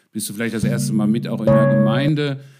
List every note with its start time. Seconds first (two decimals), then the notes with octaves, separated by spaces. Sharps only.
0.63 C#3 G3 A#3
1.47 C#3 G3 A#3 C#5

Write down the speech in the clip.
bist du vielleicht das erste Mal mit auch in der Gemeinde.